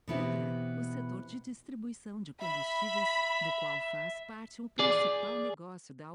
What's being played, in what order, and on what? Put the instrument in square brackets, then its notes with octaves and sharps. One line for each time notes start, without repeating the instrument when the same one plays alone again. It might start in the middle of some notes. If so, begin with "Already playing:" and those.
[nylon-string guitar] B2 E3 B3 C4 E4 G4
[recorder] E5 [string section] B5
[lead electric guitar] G#4 D5